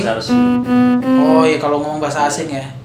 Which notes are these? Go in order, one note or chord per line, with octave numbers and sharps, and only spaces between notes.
B3
B3
C4